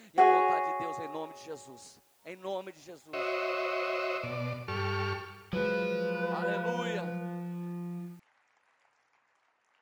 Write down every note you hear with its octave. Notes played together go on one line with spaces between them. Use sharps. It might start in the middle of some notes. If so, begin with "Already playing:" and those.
F#4 G#4 C#5
F#4 C5 C#5 D#5 E5
B2 D5
G2 G4 A4 C#6 F6
F3 F#3 G#3 B4